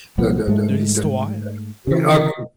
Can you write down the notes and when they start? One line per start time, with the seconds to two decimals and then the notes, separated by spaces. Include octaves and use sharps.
0.18 C2 A#2 F3 B3
0.47 G#2 G#3 A3
1.87 C#3 E3